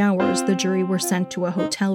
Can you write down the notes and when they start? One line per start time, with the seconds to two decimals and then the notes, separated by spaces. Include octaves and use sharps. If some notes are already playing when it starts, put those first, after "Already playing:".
0.20 C4 F4 C5
1.03 F4
1.58 D#4